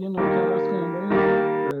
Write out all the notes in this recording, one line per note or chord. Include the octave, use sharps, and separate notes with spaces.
D#3 G3 A#3
D#3 G3 A#3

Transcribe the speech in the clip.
یه نکته عرض کنم. ببینید